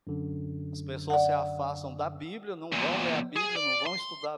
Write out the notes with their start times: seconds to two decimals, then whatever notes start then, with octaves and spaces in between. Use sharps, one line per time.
0.07 F#2 D3
1.10 D5 F#5
2.72 E2 A#2
3.36 G#4
3.56 D5
3.86 C6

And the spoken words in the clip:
As pessoas se afastam da Bíblia, não vão ler a Bíblia, não vão estudar a